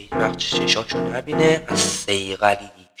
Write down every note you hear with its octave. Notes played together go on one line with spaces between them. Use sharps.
D2 C3 F3 A#3
D2 C3 F3 A#3
D2 C3 F3 A#3
D2 C3 F3 A#3
G2 D#3 F#3 A3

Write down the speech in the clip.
هیچ وقت چشاشو نبینه از سیغلی